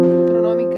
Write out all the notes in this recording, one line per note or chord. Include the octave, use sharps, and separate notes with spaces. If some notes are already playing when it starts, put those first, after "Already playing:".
Already playing: F3 C4